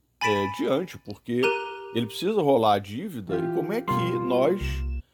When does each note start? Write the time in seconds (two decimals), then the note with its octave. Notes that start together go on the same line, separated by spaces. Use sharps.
0.21 G#5 B5 A6 B6 D7 E7
1.43 G4 A#4 A#5 F#6 D#7
3.29 E3 F4 G4
3.88 B2 G3 A#3 F4 C6
4.61 C2 E7